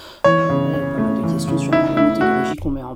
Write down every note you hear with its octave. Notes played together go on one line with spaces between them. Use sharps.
E3 C#5
C#3
C#4
A3
E3
C#3
D#4 E4
A3 E4
A3 F#4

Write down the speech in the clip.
Euh, il y a pas mal de questions sur la, la méthodologie qu'on met en